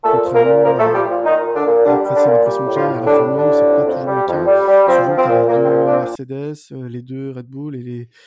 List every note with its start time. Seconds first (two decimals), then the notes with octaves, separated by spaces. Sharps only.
0.03 A#2 A3 A4
0.23 F3
0.34 A#3 A#4
0.44 A#2
0.64 F3 A#3 A#4
0.79 A3 A4
0.84 F3
0.94 G3 G4
1.05 A#2 F3 F4
1.25 A#2 D#3 D#4
1.44 A#2
1.55 D3 D4
1.65 A#2
1.85 D3 G3 D4
2.05 G3
2.15 D3 D4
2.26 A#2
2.46 G3
2.66 A2
2.76 F3 F4
2.87 A2
3.06 D3 G3 D4
3.26 G3
3.36 D3 D4
3.46 A2
3.66 F2
3.87 F2
4.07 G3
4.27 F2
4.47 G3
4.67 G3
4.87 F3 C4
5.07 F3
5.17 C4
5.27 A#2
5.48 A#2 A#3
5.64 C4
5.69 F3
5.86 A#2 D4
5.93 C4